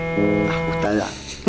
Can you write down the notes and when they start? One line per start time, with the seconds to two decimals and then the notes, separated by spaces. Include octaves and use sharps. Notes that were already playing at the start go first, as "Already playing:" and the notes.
Already playing: E3
0.17 G#2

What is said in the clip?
ajustada,